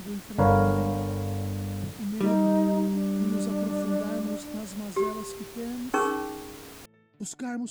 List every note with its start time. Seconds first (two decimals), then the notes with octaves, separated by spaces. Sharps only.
0.38 G1 D3 A#4 B4 C#5 F5
2.21 G3 D#4
2.92 D4
4.96 G4
5.94 C#4 D#4 G#4 A#4 C#6